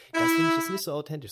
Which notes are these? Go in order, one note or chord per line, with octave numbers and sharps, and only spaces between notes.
E4